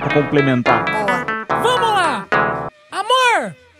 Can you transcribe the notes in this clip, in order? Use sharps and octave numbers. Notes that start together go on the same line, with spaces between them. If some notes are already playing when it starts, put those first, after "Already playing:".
Already playing: D2 C#3 E3
D#4
E4
D2 C#3 E3 F4
E4
B3
A3
D2 C3 E3
F#3
G3
D2 C3 E3 G#3